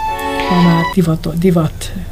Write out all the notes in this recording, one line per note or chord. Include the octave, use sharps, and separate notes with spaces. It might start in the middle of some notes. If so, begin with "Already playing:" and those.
Already playing: A5
C#4 F#4 A4
B5